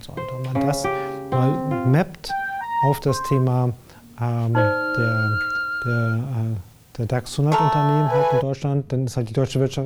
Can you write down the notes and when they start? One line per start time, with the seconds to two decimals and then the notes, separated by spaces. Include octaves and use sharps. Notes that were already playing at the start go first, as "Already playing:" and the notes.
0.17 C5
0.55 C#3
0.84 G4
1.32 C4
1.71 F4
2.30 G5
2.61 A#5
3.09 C5
4.55 D#4 C5 D5 F6
7.52 A3 A#4 A#5
8.07 B4 G#5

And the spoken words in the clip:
So, und wenn man das mal mappt auf das Thema ähm, der, der äh, der DAX 100 Unternehmen halt in Deutschland, dann ist halt die deutsche Wirtschaft